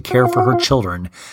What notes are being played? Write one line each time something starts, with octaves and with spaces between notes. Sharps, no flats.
F#4
F4
F#4
F4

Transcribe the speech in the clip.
Care for Her Children